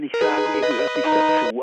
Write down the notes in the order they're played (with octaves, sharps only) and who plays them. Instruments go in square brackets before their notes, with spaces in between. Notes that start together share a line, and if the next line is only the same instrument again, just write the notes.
[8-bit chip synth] A#4
[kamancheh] D#4 [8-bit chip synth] G#4 B4
[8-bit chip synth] B4 D#5
[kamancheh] D#4